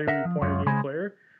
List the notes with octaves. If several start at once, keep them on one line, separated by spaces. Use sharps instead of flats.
A#4 E5 F#5
F3
C#2 F#2 F4 C#5
C#3 G#3 C5 G#5 B5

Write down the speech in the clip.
he would be a point a game player,